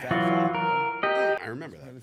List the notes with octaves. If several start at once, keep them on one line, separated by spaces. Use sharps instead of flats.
E3 F#3 F4 F#4
A#4
G4 D#5